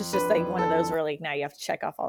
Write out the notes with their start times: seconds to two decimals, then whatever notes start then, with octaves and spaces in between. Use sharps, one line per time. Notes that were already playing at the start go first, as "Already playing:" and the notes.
Already playing: F2
0.13 D4 B4
0.36 F2
0.58 E4 A4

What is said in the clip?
It's just like one of those where like now you have to check off all